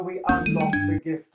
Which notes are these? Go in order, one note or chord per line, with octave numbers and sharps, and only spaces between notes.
D#2 A#3 C#4 G6
D#3 G3 A3 D#7
G5
G2 D4 G#6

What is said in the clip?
we unlock the gift